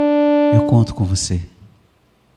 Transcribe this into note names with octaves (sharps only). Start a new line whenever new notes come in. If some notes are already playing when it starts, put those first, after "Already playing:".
Already playing: D4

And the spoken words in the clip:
eu conto com você.